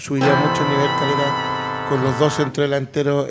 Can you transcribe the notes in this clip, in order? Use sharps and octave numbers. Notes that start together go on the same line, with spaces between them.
E2 G#2 C3 C4 A4 B5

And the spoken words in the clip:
subiría mucho el nivel Calera con los dos centrodelanteros